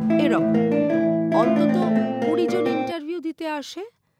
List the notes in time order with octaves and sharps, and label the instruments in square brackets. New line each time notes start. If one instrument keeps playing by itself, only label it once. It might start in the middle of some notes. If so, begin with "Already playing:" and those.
Already playing: [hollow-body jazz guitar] A2 E3
E4
A2 E3
A#3
D4
A2 E3 E4
E4
A2 E3 F4
D4
C4
A3
A#2 C4
A#3
A#2 A#3
C4